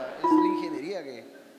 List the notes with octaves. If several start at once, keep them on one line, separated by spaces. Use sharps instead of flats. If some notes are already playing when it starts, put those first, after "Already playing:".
F4
D#4
F4